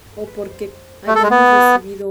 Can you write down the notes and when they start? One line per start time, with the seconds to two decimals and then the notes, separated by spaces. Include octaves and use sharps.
1.07 A3
1.15 A4
1.23 G#3
1.31 B3